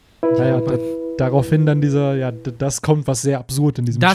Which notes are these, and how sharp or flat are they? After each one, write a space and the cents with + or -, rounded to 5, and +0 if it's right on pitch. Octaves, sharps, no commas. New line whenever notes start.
E4 +0 B4 -10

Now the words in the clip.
naja, da, daraufhin dann dieser, ja, das kommt was sehr absurd in diesem das.